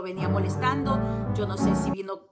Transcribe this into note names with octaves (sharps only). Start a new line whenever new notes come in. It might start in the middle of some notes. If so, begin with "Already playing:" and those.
G2 D3 D#3 F#3 G3
G2 D3
A#1 G3 A3
G#2 B3
C#2 D#3 F#3 A3 C#4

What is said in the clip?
venía molestando. Yo no sé si vino,